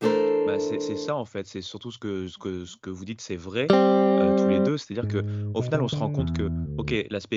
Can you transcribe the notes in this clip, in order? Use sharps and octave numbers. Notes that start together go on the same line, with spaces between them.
E3 A3 D4 A4 A#4 C5
G3 C4
G#2
B2
C3
D3
E2
D2